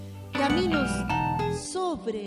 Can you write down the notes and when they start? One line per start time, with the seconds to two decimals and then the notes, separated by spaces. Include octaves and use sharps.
0.35 B3 C4 D4 A5 C#6
0.49 B1 G#3 A3 F#5
0.72 E3 G3 F6
1.10 E1 D#4 F#5 A5
1.39 G#4